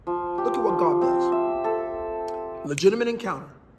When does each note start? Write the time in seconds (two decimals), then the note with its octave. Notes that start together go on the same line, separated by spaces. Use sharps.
0.07 F3
0.38 G4
0.69 F3
1.01 C4
1.32 E5
1.64 A4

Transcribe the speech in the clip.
Look at what God does. Legitimate encounter.